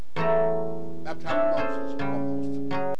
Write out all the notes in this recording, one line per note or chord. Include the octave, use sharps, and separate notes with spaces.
E2 F#3 A3 A4 A#5
C4 D4 C#5 E5
C#4 G#4 A4 C5
C#3 G3
F#3 C#4 G#4